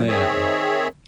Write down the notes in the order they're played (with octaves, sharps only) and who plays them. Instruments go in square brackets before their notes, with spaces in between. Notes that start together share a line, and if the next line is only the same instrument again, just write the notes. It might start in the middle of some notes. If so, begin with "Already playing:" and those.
[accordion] D#3 C4 G#4 C#5 E5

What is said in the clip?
that.